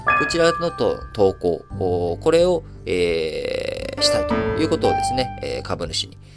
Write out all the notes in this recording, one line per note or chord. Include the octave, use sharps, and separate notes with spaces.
D6 G#6 D#7
D4
A2
G5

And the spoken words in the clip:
こちらのと投稿、これを、えー、したいということをですね、え、株主に、